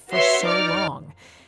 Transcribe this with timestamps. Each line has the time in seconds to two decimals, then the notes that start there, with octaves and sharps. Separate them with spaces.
0.11 F#4 B4 C#5 E5 C6
0.45 D#4 D5 D6 F6